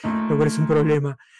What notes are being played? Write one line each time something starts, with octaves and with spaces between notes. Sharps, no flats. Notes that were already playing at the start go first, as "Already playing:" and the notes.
A#2 A3 D#4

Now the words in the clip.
lo cual es un problema.